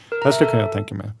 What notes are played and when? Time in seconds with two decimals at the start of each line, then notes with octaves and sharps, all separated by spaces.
0.12 A#4
0.22 A#5
0.31 E5
0.41 A4